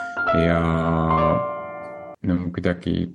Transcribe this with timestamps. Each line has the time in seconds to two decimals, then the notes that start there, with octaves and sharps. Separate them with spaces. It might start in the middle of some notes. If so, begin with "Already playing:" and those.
Already playing: F5 F6
0.17 F6
0.27 E5 E6
1.10 C6
1.17 D5 D6